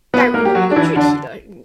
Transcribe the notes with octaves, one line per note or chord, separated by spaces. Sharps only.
B3 B4
A#3 A#4
G4
F#3 F#4
D4
E3 E4
D3 D4